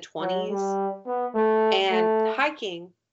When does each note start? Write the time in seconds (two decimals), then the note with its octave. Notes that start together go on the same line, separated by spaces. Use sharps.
0.21 F#3
0.49 G3
1.06 B3
1.34 A3
1.91 A3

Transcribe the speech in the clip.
twenties, and hiking